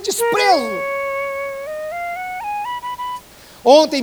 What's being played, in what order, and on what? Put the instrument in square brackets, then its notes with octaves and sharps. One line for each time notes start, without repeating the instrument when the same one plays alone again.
[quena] A#4
B4
C#5
D#5
F5
F#5
A#5
G#5
B5
B5
B5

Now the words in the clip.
desprezo. Ontem,